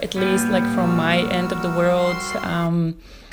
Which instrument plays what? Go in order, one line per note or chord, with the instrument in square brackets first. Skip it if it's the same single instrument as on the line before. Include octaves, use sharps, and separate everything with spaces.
[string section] A#2 [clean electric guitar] G3 B3
[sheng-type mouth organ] F#4 A#4 E6
[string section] C6